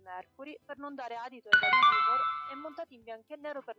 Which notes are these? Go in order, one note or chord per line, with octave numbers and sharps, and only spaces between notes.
F#6
F#5
C6
D6
E6